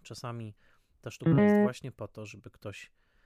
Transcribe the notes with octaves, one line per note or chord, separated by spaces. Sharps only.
E3
C#3
G#3